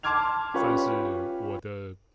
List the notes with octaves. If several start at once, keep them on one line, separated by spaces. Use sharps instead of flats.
A5 C6 D6 F6 G#6 F7
C#4 F4 G4 B4 C#6